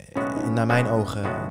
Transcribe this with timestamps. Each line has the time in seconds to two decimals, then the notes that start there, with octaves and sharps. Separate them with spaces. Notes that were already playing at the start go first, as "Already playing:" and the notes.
0.15 B1 A2 G#3 B3 C#4 F#4
0.36 D#4
0.43 C#4
0.70 B1 A2 G#3 B3 F#4
1.24 B1 A2 G#3 B3 F#4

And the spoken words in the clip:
naar mijn ogen,